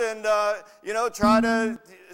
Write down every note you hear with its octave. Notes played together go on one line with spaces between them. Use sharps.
A#3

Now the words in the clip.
and uh, you know try to